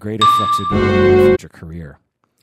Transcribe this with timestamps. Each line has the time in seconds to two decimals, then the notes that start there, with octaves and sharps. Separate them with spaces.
0.21 D6
0.72 F#1 G2 A3 F#4 C5